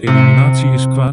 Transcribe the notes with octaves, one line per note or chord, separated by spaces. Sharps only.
C3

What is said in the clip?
eliminatie is qua